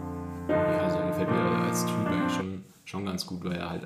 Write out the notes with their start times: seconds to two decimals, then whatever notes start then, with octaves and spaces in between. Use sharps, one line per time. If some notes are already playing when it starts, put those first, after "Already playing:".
Already playing: F2 D3 F3
0.49 G2 D3 F3 D#4
1.28 A#2 F3
2.06 G2 F3 D4
2.20 C4